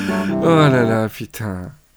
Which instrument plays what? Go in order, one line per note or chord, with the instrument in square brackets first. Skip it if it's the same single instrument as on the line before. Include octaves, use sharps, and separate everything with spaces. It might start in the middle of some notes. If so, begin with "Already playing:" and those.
Already playing: [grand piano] G2 D4
[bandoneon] F#3 A3 [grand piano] G3
[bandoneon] C3 [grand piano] E3
[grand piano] G2
D4